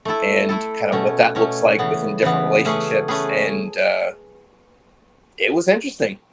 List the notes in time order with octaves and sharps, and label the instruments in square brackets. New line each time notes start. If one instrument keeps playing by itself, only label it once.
[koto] A3 E4 A4
A3 E4 A4
B2 A3 C#4
B2 A3 C#4
C#3 E3 B3
C#3 E3 B3
A3 C#4 G#4 B4
A3 C#4 G#4 B4